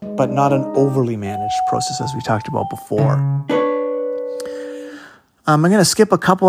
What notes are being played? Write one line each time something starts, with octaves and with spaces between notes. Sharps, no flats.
G#3
D4
D#4
G4
F#5
A5
G5
C#3
D4 B4 C#5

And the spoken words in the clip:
but not an overly managed process, as we talked about before. Um, I'm going to skip a couple.